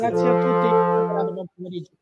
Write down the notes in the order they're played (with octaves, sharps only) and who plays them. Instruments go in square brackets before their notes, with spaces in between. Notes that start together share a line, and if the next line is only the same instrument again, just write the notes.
[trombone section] F3 [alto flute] A4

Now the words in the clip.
Grazie a tutti, buon pomeriggio.